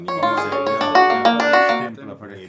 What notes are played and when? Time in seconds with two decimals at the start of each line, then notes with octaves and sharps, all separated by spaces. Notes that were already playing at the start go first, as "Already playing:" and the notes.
0.08 C#5
0.23 F4
0.38 G#4
0.52 C#4
0.67 C#5
0.81 D4
0.95 F#4
1.10 A#3
1.25 A#3
1.40 D4
1.53 F#4
1.69 A#3